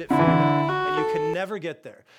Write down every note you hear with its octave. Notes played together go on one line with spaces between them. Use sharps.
D3 E4
E3
D3
F#4
A4